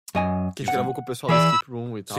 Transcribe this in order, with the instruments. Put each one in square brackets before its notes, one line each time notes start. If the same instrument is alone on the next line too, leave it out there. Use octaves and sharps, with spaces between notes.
[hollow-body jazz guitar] F#2 D#5 G#5
F#5
[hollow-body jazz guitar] E3 G#4 D5 [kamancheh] B5 E6